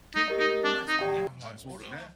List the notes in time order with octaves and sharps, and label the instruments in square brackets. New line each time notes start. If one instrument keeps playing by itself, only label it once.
[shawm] D#4
[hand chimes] G4 A#4 D#5
[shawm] D#4
[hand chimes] C4 [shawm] D4
[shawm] D#4
[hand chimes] G4 D5 G5